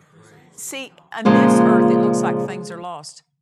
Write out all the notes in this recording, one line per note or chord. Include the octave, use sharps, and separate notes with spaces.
A#2 C#3 F3 G#3 A#3